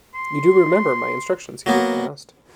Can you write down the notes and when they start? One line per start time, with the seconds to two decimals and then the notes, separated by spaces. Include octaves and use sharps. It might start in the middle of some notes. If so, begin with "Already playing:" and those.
0.15 C6
1.66 F#3 A#3 B3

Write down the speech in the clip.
You do remember my instructions? he asked.